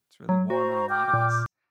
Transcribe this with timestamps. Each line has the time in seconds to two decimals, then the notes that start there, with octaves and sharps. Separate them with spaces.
0.29 F#3
0.50 F#4 C5 A#5 C#6
0.89 G5 D6 F6 G6
1.13 A#2